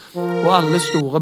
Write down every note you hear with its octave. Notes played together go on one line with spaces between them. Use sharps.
F3 A#4
D3 F6 A#6 B6